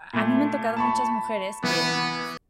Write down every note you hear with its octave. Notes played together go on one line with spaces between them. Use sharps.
A#2 A3
A5 B5 C#6
E3 B3